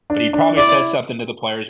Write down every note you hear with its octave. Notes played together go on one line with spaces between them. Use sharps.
D4
D4
E4 D5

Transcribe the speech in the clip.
But he probably says something to the players.